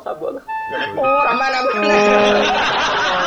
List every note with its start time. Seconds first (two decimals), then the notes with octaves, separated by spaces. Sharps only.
0.48 A5
1.04 D#6
1.74 G#3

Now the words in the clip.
usah mbok. Oh, ora mana-mana.